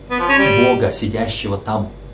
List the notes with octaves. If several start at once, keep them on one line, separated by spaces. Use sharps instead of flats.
B3
F3
C#4
G3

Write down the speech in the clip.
Бога, сидящего там